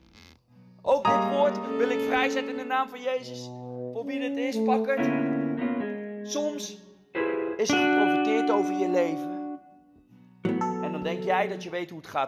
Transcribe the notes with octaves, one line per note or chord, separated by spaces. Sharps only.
G3 G#3 A#3 A#5 D#6
C#4 A4
B2
C#4
A3
D3 A#3 B3 C#4 E4 F4
A#3 B3 C#4 F4
G#3
E4 F4 G4 G#4 B4 C5
D4 F#4
A2 F#3 B3
A4